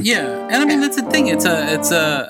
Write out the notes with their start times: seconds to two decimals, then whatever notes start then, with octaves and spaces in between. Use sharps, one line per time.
0.11 G3 A#3 D4 G4
1.06 G2 F3 A3 C4 D#4 F4
1.53 D4
2.01 D#3 A3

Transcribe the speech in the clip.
yeah, and I mean that's the thing. It's a, it's a.